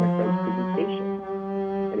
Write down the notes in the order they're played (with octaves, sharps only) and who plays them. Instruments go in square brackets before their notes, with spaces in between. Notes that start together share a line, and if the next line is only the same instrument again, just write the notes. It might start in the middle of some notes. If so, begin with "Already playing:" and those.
Already playing: [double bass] F3
F#3
G3
G3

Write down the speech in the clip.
my friend's presentation. And